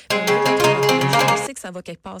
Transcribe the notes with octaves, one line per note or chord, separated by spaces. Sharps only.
G#3 C4
C#3 C4
G#3 C4
F4
C#3 D#4
G#3
C4
C#3
A#3
G#3 C4
A#3